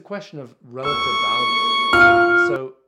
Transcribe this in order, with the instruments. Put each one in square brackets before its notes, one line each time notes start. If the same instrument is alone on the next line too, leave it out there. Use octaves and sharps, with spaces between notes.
[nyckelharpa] C#6 [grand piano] E6
[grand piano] F4 [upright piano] F6